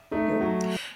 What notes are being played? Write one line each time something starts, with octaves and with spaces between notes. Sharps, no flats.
A3 D#4
F#3 F#4